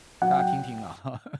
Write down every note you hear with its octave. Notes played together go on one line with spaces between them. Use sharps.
F#3 F#5
G5